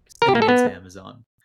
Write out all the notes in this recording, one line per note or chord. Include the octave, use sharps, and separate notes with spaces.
A#4
G4
A#3
A4
B3